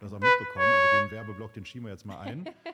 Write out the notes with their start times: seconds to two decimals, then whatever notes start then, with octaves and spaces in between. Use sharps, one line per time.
0.23 B4
0.59 C#5